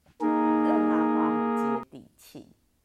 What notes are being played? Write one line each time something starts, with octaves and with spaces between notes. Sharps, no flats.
A#3 D#4 G#4 A#4